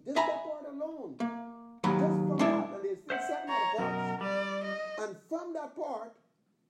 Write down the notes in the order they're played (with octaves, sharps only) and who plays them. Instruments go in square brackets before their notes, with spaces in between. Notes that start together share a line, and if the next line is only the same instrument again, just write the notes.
[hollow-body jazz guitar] E5 G#5 A#5 B5
A#3
D#2 F#3 B5
G#3 D4 E4
[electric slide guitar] C5 E5 F#5
[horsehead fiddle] C#5 A#5
[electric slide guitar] F#2 B2 [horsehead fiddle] A#4
[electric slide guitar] G3 [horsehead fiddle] D5
[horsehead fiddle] D#5